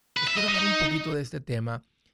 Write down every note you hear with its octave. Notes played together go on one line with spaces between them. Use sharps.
B4
E5
D#5
D#4
D#4